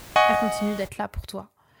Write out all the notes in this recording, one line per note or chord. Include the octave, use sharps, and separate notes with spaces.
D#5 F#5 G#5 C#6